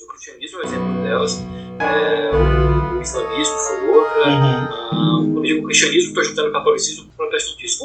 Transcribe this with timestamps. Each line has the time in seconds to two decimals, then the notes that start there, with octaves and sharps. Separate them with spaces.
0.64 B1 F#2 B4 C#6
1.80 D#3 D4 G#5 B5 C#6
2.32 B1 D3 E3 B3 F4
3.14 A4 C#5 D#5
3.66 C#5 F5 A#5
3.92 G#4 A#4 D#5
4.40 A4 G5 D#6
4.92 D#3 E3 G#3 B3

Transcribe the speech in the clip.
O cristianismo é um exemplo delas, é, o, o islamismo foi outra. Uhum. Ah, quando eu digo cristianismo, estou juntando o catolicismo com o protestantismo.